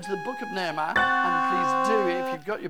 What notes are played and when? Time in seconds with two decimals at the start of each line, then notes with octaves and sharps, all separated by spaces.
0.04 G#5
0.96 C4 C5 F#5 C#6 F#6 A6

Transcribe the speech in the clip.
to the book of Nehemiah, and please do if you've got your